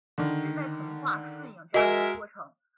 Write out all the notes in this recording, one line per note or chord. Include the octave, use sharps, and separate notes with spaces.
D3 D#3
G#3 F#4 A#4 D#5 E5 G#5